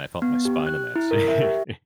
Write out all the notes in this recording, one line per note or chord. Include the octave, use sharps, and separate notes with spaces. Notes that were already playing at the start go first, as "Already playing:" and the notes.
B3
G4
F#6
E4
A#4
E5
G4